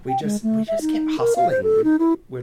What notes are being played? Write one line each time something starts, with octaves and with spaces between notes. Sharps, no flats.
G5
G#3
A3
E5
D#4
A#4
F5
C5
A4
D#4
E4